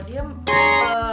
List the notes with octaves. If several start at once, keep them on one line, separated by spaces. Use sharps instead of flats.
G#4 C#5 A#5 C6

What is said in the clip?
Dia